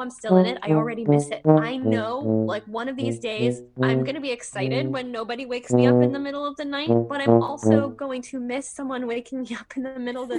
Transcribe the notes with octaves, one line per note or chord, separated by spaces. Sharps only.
F#3
D#3
D3
D#3
A2
A2
A#2
B2
C3
C3
B2
A#2
A#2
A2